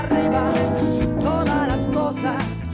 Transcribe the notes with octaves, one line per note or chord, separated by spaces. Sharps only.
F1 D#4
E2 E4
B2 D#4
F1 D4
G#1 C#4
G2 C4
D#3 C#4